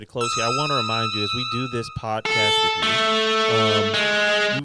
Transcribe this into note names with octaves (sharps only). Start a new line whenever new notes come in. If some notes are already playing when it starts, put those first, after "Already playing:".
D#6 E6
A4
A3
G#3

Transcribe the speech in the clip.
to close here, I want to remind you as we do this podcast with you, um, you